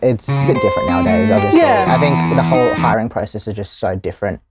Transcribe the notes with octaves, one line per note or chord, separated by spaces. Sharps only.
C#3
C5
C4
A3
G4
F4
E2
D#4
E2